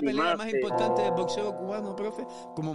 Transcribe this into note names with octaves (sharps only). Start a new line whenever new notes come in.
B2 F3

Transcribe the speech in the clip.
pelea más importante del boxeo cubano, profe? Como